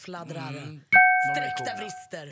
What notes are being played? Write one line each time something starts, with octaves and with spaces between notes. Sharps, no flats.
F#5 G6 C#7